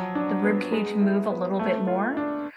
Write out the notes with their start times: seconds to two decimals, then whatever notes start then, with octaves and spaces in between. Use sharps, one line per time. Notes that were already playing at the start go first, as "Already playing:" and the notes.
Already playing: F3 F#3
0.15 D4
0.44 B3
0.72 G#3
1.02 E4
1.31 B3
1.59 A3
1.87 F4
2.17 D4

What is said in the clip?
the rib cage move a little bit more